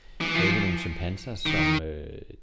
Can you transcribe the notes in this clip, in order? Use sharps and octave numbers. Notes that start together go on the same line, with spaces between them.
E3
F3
D#3